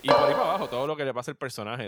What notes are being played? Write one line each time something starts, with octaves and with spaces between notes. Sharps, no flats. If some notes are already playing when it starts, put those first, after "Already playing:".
C#5 D5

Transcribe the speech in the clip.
Y por ahí para abajo, todo lo que le pasa al personaje.